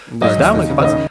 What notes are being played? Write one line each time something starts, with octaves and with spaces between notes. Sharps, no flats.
F#3 D#5
D#2
D#4
C#3
D#3 D#5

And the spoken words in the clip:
То есть, да, мы кстати, под- да.